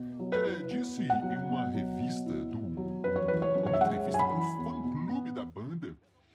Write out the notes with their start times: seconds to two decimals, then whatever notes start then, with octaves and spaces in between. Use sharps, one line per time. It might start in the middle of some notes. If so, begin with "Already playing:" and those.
Already playing: B2
0.19 F#3
0.32 B4
0.46 E4
0.71 B3
0.97 B2
1.10 F#5
1.22 F#3
1.49 B2
1.74 F#3
2.00 B2
2.26 E4
2.51 B2
2.77 F#3
3.04 F#2 B4
3.16 C#5
3.28 E3 B4
3.42 C#5
3.55 F#2
3.66 C#5
3.73 E5
3.80 G#3 F#5
4.07 F#2
4.14 G#5
4.19 B5
4.33 E3
4.58 E2
4.84 B2
5.09 B3